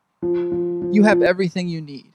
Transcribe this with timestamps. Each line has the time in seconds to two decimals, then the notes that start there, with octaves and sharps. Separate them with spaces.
0.22 F3
0.52 F3
0.82 F3
1.11 F3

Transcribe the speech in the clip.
you have everything you need.